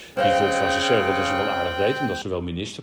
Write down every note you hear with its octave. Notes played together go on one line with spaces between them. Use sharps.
C#3 C4 C5 D#5 F5 G5 F#6